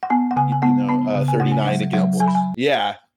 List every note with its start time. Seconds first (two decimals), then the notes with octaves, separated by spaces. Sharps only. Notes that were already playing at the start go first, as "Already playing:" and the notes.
0.03 F#5
0.10 B3 G#5
0.31 F#5
0.36 C#3 G#5
0.52 G#5
0.62 B3 F#5
0.89 B3 B5
1.15 C#3
1.28 G#5
1.40 C#3 F#5
1.52 G#5
1.67 F#3 F#5
1.93 F#3 F#5
2.20 F#3 G#5
2.28 B5
2.35 G#5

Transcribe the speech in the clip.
y- you know, uh 39 the against yeah.